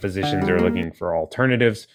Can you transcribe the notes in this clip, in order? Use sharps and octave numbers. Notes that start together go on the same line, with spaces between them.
D3
G3
A#3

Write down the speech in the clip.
physicians are looking for alternatives.